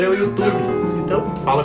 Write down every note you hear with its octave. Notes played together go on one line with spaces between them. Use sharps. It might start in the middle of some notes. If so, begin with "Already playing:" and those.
Already playing: B3
G#3
A#2
B3 F#4
G3 G4
D#2 G#4
F3
D3
C#2 A4
F3
C3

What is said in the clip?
é o YouTube. Então, fala